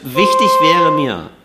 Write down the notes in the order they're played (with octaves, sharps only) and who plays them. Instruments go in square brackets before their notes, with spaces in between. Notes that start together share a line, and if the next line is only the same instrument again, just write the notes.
[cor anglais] C5